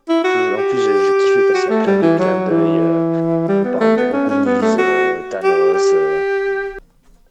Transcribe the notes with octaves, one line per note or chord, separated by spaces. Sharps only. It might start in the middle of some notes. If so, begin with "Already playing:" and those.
E4
F#4
G4
F#4
A3
G3
E3
F#3
E3
G3
B3
A3
B3
C#4
C#4
B3
A3
F#4
G4
G4